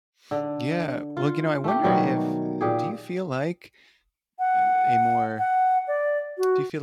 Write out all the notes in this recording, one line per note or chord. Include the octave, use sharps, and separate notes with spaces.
D3
F4
A3 G4
B2 D#3 F#3 G3
A#2 G4 G#4
F#5
F#5
D5
F#4